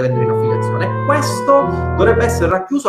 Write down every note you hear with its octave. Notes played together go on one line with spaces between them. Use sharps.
A2 F#3 A4
B4
C5
B4
E2 B2 F#3 F4
A#4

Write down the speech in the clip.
vendere in affiliazione. E questo dovrebbe essere racchiuso